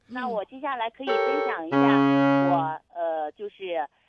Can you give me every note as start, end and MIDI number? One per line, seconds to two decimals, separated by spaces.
1.08 1.50 67
1.08 1.50 69
1.08 1.50 70
1.08 1.50 73
1.73 2.69 49
1.73 2.69 61